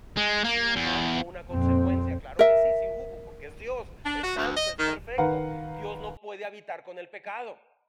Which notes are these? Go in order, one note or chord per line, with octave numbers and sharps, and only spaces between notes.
G#3
A#3
E2
F2 A#2 C4
A#4 E5
D4
F#4
D2
D#5
D#3
D#3 B4 F5 F#5 A#5